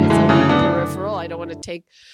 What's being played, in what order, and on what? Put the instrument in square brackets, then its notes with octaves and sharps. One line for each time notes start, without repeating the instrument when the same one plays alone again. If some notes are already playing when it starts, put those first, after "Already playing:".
Already playing: [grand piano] F#2 D3 A3 E4
[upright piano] E3 G#3
C#3 E3
B3 D4